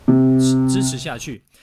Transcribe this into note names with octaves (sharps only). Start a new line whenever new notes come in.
C3